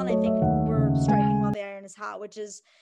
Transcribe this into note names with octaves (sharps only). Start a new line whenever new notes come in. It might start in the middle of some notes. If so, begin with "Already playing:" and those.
Already playing: F#3 D#5
A3 C#5
E5
D#2 F#5
C#3
G#3 G#5